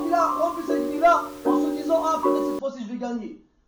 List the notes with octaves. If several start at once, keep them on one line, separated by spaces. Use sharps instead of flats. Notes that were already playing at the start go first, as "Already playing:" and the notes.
Already playing: D4 F#4 A#4 C#5 B5 C#6
C6
C#6
C6 D6
D4 F#4 A#4 C#5
D4 F#4 A#4 C#5
D4 F#4 A#4 C#5 B5 C#6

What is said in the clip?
qu'il a rempli cette grille-là, en se disant, ah, peut-être cette fois-ci je vais gagner.